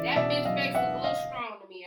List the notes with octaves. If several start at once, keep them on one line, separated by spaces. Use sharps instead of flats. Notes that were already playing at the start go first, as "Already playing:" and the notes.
Already playing: C#3 E3 D5 E5
B2 D5 E5
F#3 D#5 F5
B3 E5 F#5
D3 D#5 F5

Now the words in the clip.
That bitch face look a little strong to me.